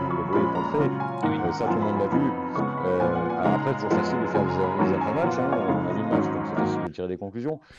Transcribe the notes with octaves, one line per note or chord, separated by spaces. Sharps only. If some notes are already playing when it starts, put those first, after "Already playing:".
Already playing: F#2 C#3 F3 B5
C#6
A#2 F3 G#3 C#4 B5
A#5
C#3 F#3 C#4 F4 A#5
G#5
G#2 D#3 A#3 D#4 F#5
F#5
F#2 F3 B3 F4 G#5
B5
G#5
F2 F3 B3 D#4 B5
C#3 G#3 B3 C#6
B5
A#2 F3 B3 F4 G#5
F#5
G#5
C#3 G#3 D#4 A#5
F#2 F3 G#3 B3
F#2 C#3 G#3 G#5
A#5
B5
F#2 D#3 F#3 A#3 C#4 A#5
G#5
A#2 F3 B3 F4 F#5
D#5
C#5
F2 C#3 G#3 D#4 F5
D#5
G#2 D#3 F#3 C#4
G#2 D#3 F#3 A#3 D#5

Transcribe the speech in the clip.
où Lobry est entré. Eh oui. Euh, ça, tout le monde l'a vu. Euh, alors après, c'est toujours facile de faire des analyses après match. Hein. On a vu le match, donc c'est facile de tirer des conclusions.